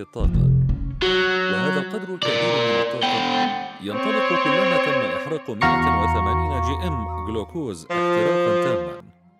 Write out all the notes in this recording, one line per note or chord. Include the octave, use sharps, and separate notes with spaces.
F2 F3
F2 C3
C#4
F#3
A#4 D5
B3 G5
C4 C#5
E2 F#4 F5 A#5 C#6 C#7
F3